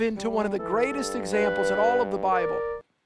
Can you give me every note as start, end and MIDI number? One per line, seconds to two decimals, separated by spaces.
0.17 0.56 55
0.58 0.84 52
0.58 1.24 69
0.89 2.27 43
1.32 2.02 71
2.32 2.77 70
2.32 2.77 74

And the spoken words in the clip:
into one of the greatest examples in all of the Bible